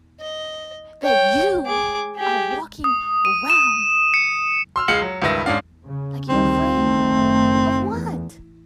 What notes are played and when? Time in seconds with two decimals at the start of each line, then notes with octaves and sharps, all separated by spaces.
0.20 D#5
1.02 C#5 G5
1.66 G#4 D6
2.16 G4 G#4
2.84 D#6
3.25 D#7
3.50 E7
4.14 C#7
4.76 C6 E6 F6
4.88 C#2 G#3 F5 C#7 F#7
5.02 F#3
5.22 C#2 G2 D#3 B4 E5 A#6
5.46 G#2 C#4 D4 F5
5.85 C#3
6.29 D2 D#3 G3 C4
6.74 F#1 D#3 A3
7.89 E2